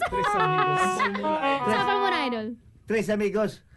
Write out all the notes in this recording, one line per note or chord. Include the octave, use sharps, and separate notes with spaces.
B4
G#4
F#4
D#4
C#4
B3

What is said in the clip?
Tres amigos. Sapal mo na, idol. Tres amigos.